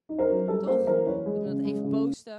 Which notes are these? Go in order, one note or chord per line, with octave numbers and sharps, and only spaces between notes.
D#4
A#4 C5
F#3
G3 A4 B4
A#3 A#4 C5
E3 A#4 C5
E3 B4 C#5
G#3
C#3
G#3
C#3